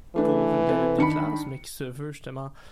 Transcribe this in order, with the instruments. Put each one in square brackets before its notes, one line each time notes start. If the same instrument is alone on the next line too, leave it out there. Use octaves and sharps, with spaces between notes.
[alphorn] E3 [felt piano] A3 D4 B4
[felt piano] C4 A4 B4
[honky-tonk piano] D#3 B5 [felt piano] D4 C#7